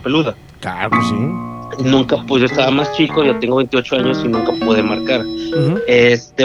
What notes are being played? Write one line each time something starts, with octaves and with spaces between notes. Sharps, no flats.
A#1 C6 C#6 D#6 B6 C#7
D3 C4 G#4 B6 C7
G#4 D5 G#5
D2 C#6 C7
A3 A#4
D#3 G3
B3 E4 F4 D6
A#3 C#5
B4
A#4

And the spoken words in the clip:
peluda. Claro que sí. Nunca, pues yo estaba más chico, yo tengo 28 años y nunca pude marcar. Este,